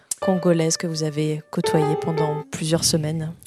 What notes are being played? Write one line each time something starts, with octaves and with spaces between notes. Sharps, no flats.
D5
A4
G4
G#4
A4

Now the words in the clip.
congolaises que vous avez côtoyées pendant plusieurs semaines?